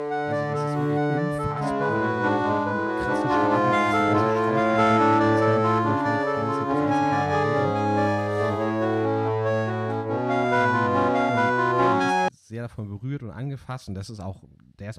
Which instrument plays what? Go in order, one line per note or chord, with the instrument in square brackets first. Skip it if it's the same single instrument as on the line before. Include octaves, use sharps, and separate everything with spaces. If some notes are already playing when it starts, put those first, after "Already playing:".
Already playing: [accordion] D3
[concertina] F#5
D5
A4
F#4
F#5
D5
A4
[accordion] C#3 [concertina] G#3
[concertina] B4
[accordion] A2
[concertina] F#4
[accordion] G#2
[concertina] D4
[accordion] G#2 [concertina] G#3
[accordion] G#2 [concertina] B4
[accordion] A2
[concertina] F#4
[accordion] G#2
[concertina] D4
[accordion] G#2 [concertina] F4
[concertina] F4
F5
A4
[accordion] A2 [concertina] F4
[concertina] F4
F5
A4
D4
D5
A4
F4
[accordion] C#3 [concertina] D4
[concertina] D5
A4
F4
[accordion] D3 [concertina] C#4
[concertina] G#5
D5
G#4
[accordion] G#2 [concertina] C#4
[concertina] G#5
D5
G#4
[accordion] A2 [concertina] A3
[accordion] G#2
A2
[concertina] C#5
F#4
C#4
A3
C#5
F#4
C#4
[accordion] B2 [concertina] C#4
[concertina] F5
B4
F4
C#4
F5
B4
F4
[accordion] F#3 [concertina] C#4
[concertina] G#5